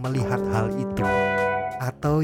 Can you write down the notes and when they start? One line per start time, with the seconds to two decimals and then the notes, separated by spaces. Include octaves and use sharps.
0.14 F1 G3
0.99 G2 B4 E5 F#5